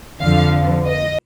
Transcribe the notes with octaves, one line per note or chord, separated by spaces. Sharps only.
F2 D3 F3 F5
D#5